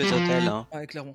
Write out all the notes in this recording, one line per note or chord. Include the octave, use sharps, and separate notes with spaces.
G3
F2
F3